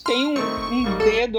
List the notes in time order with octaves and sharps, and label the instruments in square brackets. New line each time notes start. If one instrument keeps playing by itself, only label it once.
[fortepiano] C6 [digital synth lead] F6
[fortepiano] D#3 A3 C4 [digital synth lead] C#6
[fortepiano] G#2 G3 A#3
[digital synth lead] A4